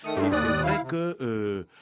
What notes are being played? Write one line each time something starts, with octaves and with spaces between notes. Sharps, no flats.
D#3 A3 D#6 C#7
G2
D#2 D5 D#6 F#6
E4 F5
C3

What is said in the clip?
Et c'est vrai que